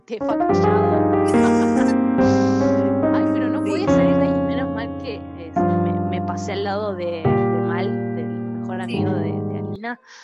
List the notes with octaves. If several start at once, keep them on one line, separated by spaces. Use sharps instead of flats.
C#4
D#4
F4
G2 F3 G4
G#4
G4
F4
D#4
G4
A#3
C4
G#2 G3 C4
C#4
D#4
F2 C#3 F3 C#4
G2 F3 F4
A#2 G3 G4
G#2 D#3 G3